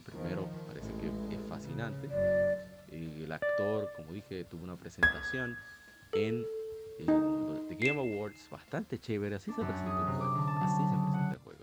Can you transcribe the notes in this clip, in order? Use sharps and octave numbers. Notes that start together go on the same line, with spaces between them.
D#3 F3
A1 G#3
C#3
F#1 F#2 D5
D5
G#6
A4
D#4
C7 E7
D4
F#2
G#4
C3
D6
D3
A5
F#3
C#3
F#5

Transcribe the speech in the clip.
primero parece que es fascinante. El actor, como dije, tuvo una presentación en, en The Game Awards bastante chévere. Así se presenta un juego. Así se presenta el juego.